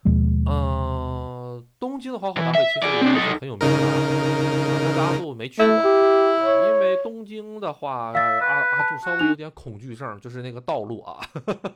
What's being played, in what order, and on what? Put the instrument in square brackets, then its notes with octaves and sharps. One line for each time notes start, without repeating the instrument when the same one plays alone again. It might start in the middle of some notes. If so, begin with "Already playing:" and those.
[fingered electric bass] D#2 B2 F3 G#3
[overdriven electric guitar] E3
E5
G#4 D5
C4 D4
D#4 A4
[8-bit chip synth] C#3 D#4 A#4
[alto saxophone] A3 [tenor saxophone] E4
[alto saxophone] G4
C#5
[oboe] E5 [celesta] F5 A6
[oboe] B4
[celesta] A5
[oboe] F#4
[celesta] D4 D#4 F7